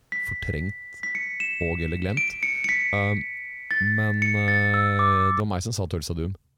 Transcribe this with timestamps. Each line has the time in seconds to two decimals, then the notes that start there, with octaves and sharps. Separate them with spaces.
0.12 B6
1.03 B6
1.15 C#7
1.40 E7
2.17 D7
2.43 C#7
2.64 C#7
2.69 B6
3.71 A6
4.22 C#7
4.48 A6
4.74 E6
4.99 D6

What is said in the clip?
fortrengt og eller glemt. Um, men uh, det var meg som sa Tulsa Doom.